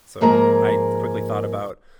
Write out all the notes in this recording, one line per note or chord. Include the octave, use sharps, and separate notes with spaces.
G#2 F3 A#3 G#4 A#4 A#5